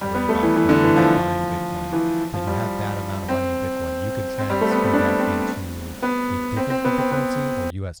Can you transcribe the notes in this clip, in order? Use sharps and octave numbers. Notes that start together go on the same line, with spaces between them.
G3
B3
A3
E3
E3
D3
E3
F3
E3
F3
G3
C4
C4
G3
A3
B3
C4
D4
C4
B3
C4
C4
B3
C4
B3